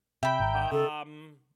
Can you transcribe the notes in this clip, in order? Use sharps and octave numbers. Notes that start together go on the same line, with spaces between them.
C3 E5 G5 B5
G#1 A#5
C#3 A4